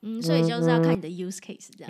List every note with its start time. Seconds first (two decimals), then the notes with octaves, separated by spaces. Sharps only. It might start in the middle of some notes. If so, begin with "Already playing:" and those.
0.23 E3
0.56 E3